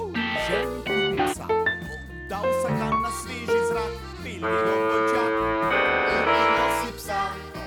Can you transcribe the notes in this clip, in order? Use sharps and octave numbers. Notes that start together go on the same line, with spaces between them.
A#3 G4 A4
D#5
G#4 B4 D5
D2 G4 F#5
A2 F3 D4 F#4 G5
A4
A6
C5
D2
C#6
A#4
A2
D2 B2 G3 G#3 C4 F#5
E3 A#3 D4 A4 A#4 E5